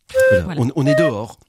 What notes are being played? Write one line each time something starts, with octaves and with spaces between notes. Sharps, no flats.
C5
D#5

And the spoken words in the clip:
Voilà. voilà. On, on, est dehors.